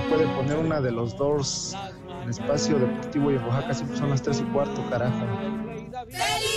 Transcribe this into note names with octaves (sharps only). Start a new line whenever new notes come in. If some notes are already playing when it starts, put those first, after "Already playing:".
Already playing: B3 C#4
B2 F#3
B2 F#3
B2 F#3
C3 D#3 F#3
B2 F#3
C#3 F#3
A2 E3 A3 B3
C3 E3
B2 F#3 A#3 C4
C#3 F3
A#2 F3 A3 B3
B2 F#3 G#3 A#3
C#3 F3
A#2 F3 G3 A3
C#3 E3